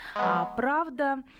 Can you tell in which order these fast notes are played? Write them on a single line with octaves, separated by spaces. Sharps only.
G#3 B3 F#3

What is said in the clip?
А, правда,